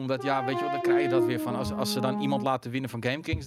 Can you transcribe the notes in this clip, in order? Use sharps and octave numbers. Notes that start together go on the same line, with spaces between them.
G4
F4
F4
D#4
G#3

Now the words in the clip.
Omdat, ja, weet je wat, dan krijg je dat weer van... Als, als ze dan iemand laten winnen van GameKings...